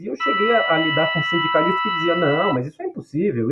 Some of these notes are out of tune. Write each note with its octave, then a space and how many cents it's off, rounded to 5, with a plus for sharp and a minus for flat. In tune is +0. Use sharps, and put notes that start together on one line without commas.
B5 -5 E6 +0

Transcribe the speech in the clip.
E eu cheguei a, a lidar com sindicalistas que diziam não, mas isso é impossível,